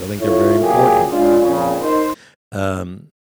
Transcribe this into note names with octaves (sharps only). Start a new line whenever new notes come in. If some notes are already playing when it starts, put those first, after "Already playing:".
E4 F4 A4 C#5
A#2 C#3 F#3 A#3 G4 G#4
G#3 C#4 D4 F4
F2 A#2 C#3
D#4 A#4 C5